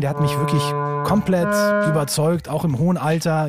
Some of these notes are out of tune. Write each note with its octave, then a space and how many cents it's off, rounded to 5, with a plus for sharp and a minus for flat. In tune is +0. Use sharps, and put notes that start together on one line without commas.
D3 -20
G#3 -10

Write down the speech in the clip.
Der hat mich wirklich komplett überzeugt, auch im hohen Alter.